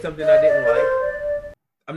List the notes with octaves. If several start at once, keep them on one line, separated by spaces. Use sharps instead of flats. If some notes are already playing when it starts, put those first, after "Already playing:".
D#5
D5
A#4
C5
D5